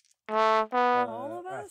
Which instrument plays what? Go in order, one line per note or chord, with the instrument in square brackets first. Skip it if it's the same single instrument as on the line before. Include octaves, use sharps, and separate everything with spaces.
[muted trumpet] A3
B3